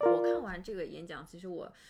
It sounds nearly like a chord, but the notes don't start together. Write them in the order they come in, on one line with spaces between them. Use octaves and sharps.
D5 A#4 F4